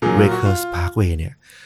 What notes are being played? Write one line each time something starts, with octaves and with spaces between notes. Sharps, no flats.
A#2 F#3 G#4
F4
F#4
F4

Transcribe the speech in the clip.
Wakehurst Parkway เนี่ย